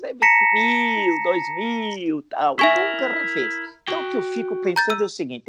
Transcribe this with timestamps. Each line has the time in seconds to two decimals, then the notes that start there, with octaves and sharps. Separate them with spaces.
0.22 A5 A#5 A#6 B6 C#7 E7
2.59 E4 A#4 E5 G#5 C#6
3.88 F#4 G5
4.76 A#5 G6 A6
4.90 E6 D#7